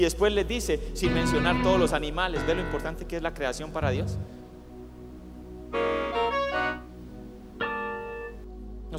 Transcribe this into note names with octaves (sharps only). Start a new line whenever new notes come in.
C#2 C3 F3 B3
F1
D2 G2 F#3 G3
G#3 A#3 C#4 D#4 F4 A#4
C4 A4 A#4 C#5 F5
C#5
B2 D4 D#4 C#5 F#5
A#4 D5 A5 D6 D#6